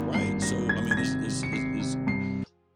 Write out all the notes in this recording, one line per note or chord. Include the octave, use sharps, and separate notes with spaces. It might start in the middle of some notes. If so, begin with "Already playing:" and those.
Already playing: G#1 A#3
G2 C7
G#1 A#6
G#1 G#6
G#6
C3 A#6
C3
C#7
C3 C7
C3
G2 C7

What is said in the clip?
Right. So, I mean, it's, it's, it's,